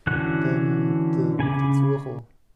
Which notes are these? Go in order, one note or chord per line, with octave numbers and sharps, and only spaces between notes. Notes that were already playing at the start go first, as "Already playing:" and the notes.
D3 E3 C#4 F#4 F#6
C#3 G#5 B5 D6